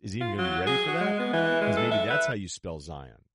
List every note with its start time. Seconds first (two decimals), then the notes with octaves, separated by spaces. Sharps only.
0.21 F4
0.38 F#3
0.67 G#4
0.88 F#4
1.01 G#3
1.19 B3
1.33 E3
1.61 G#3
1.77 A4
1.92 E5
2.10 B4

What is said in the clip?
Is he even going to be ready for that? Because maybe that's how you spell Zion.